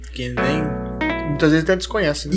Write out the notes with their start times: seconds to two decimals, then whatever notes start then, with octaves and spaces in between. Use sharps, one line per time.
0.37 B2 F#3 A3
1.01 D#4
1.10 E4